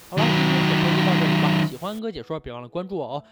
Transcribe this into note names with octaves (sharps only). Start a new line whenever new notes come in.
D#3 F#3